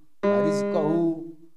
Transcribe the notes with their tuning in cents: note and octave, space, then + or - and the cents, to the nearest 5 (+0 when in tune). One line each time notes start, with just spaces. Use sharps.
G#3 -45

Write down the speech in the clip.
wa rizqahu